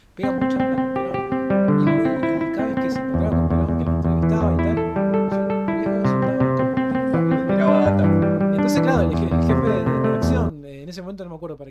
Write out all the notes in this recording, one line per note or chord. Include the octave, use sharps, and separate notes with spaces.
C4
C4
C4
C4
G4
G4
C4
G3
D3
E4
C4
E4
E4
C4
C4
C4
E2
E2
E2
E2
E2
E2
E3
E2
E4
A4
G3
A4
G3
A4
E4
G3
C3
C4
C3
C4
C4
C4
E3
C4
G3
D4
G2
E3
G3
G3
D4
E3
E2
E2
E2
C3
A3
C3
A3
E2